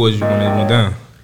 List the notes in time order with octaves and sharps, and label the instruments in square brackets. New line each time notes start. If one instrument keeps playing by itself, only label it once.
[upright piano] A#2 [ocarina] D#5
[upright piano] A#1
[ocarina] C#5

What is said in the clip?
was you when it went down?